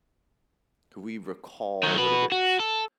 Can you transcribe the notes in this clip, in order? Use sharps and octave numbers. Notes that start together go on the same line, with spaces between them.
D#3 F#3
F#4 B4
F#4
A4